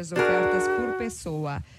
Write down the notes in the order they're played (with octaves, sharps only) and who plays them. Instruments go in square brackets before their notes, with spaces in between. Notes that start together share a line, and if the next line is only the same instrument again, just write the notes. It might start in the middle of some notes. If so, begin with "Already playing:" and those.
[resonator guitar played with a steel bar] D4 G#4 A#4 [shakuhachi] F#4